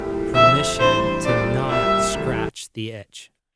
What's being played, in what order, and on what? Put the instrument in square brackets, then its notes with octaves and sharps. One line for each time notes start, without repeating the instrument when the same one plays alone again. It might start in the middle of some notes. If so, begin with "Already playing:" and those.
Already playing: [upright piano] C2 A#2 A3 E4 G4
[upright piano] F2 D3 A3 C4 [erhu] E5
[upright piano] A2 E3 G3 D4 [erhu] C5
[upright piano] C2 A#2 A3 C4 [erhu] D5
[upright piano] C2 C3 G3 A#3 [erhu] E5
[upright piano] C2 C3 E3 A3